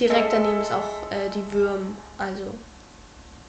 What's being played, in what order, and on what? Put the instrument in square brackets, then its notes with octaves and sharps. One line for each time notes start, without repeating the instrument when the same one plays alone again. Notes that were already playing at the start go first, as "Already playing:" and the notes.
[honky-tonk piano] G#3 A4 E5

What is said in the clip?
direkt daneben ist auch äh, die Würm, also